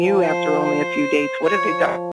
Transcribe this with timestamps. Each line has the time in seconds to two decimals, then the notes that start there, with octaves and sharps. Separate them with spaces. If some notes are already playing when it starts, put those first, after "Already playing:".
Already playing: F3
0.22 C5
0.62 C5
1.43 F3 C#5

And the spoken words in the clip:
you after only a few dates, what have they done